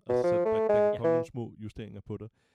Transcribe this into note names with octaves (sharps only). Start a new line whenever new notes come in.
B2
F3
A3
G#3
E3